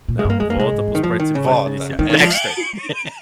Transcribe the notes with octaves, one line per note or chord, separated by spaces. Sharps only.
A#2
G#3
G2
A#3
F2 G#3
A#3
C3 G#3
G#2
G2
D#3
G2 F3
D#3
C#3
D#3 G#3
D#3
F3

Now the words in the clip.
Não, volta pros participantes Volta. iniciais. É. Dexter.